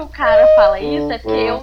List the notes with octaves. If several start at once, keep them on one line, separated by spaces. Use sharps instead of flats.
D#5
D3
A2